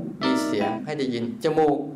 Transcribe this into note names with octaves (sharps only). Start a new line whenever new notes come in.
D#4 A#4 D5 E5
E4 G5